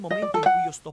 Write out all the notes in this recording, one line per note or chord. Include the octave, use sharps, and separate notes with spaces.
D#5
D5
A4
F#5